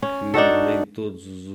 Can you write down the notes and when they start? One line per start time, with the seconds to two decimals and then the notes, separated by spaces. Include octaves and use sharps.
0.02 C#4
0.34 D4 D#4 F#4 A4